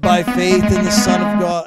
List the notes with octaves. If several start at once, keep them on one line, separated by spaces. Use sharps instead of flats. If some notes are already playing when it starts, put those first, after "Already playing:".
G#3
B3
G#3
G#3
G#3
G#3
B3
G#3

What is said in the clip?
by faith in the Son of God.